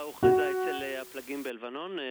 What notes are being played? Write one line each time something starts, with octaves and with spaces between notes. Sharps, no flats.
F#4